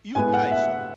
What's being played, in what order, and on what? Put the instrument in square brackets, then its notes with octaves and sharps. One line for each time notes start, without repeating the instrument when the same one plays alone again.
[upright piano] A2 G#3 B3 G#5
F#5
E5